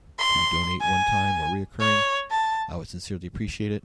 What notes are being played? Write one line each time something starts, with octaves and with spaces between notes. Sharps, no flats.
C6
G#5
C#5
A5